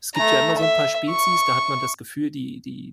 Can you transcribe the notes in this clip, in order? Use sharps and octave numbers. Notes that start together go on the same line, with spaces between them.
A3 A#5
E5
C#6